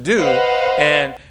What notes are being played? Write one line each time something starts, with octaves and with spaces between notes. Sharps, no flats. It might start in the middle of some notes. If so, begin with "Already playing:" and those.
B4 C5 D#5 F5 F#5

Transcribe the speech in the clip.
do. And